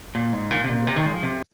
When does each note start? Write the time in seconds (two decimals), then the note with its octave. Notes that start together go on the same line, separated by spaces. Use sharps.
0.15 A#2
0.33 G#2
0.51 A#2
0.64 C3
0.69 A#2
0.87 C3
0.96 D#3
1.06 G#3
1.14 F3
1.23 C3